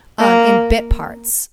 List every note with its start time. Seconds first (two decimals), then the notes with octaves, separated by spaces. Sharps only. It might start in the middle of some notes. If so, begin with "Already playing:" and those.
0.20 A#3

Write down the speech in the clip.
um, in bit parts.